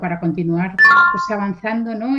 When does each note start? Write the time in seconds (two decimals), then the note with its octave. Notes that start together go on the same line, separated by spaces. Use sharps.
0.79 A6
0.85 C#6
0.91 F6
0.97 C6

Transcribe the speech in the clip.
para continuar pues avanzando ¿no?